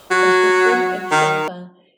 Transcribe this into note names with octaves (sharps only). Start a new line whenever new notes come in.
F#3
D#3